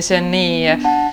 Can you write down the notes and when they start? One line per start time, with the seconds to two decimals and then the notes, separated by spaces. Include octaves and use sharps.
0.11 B3
0.30 B3
0.48 B3
0.67 D4
0.84 D4 F#5 A5